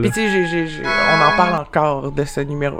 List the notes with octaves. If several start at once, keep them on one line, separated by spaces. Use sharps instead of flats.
G#5
G#3 B4 E5 G#5 C#6